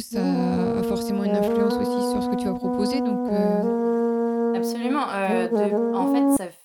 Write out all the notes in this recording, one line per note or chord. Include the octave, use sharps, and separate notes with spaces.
A#3
C#4
B3
A#3
G#3
A#3
B3
B3
G#3
A#3
G#3
A#3
A#3
G#3
G#3
A#3
C#4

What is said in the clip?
ça a forcément une influence aussi sur ce que tu vas proposer. Donc, Absolument. Euh, de, en fait, ça